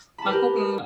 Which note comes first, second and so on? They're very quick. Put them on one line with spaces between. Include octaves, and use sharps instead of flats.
B5 A5 B4 A#4 G4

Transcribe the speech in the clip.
mal gucken.